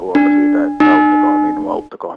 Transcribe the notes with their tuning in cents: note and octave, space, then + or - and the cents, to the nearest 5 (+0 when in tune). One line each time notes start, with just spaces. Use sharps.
D4 -5
D4 +45